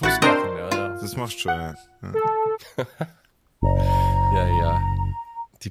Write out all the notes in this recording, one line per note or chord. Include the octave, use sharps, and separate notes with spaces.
A1 E4 F#4 F#5 A6
C4 D4 A#4 C5 D#5 A#5
F4
F#5
A4
F#1 A#5